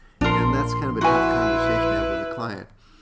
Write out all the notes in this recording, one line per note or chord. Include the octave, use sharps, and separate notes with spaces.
A#1 D4 A#4 C6
E4 F#4 B4 G#5